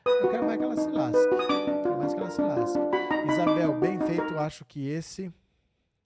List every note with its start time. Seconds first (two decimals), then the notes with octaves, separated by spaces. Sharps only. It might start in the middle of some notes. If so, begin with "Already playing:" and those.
0.06 B4 D#6
0.24 F#4
0.42 D#4
0.60 D#4
0.78 D#4
0.96 D#4
1.14 B4
1.32 F#4
1.39 D#6
1.49 D4 D6
1.68 D4
1.85 F4
2.03 D4
2.21 A#4
2.39 D4
2.57 F4
2.75 D4
2.93 F#4 B5
3.11 D#4 A#5
3.29 D#4 B5
3.47 D#4 D6
3.65 D#4
3.82 F#4
4.01 D#4
4.18 A#4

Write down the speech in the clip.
Eu quero mais que ela se lasque. Quero mais que ela se lasque. Isabel, bem feito, acho que esse